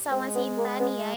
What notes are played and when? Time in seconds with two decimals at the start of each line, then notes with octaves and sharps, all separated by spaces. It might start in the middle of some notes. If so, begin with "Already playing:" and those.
0.11 G#3 C4
0.35 B3
0.57 A#3
0.79 B3